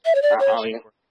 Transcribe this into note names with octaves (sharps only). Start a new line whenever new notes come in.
E5
C#5
D5
C#5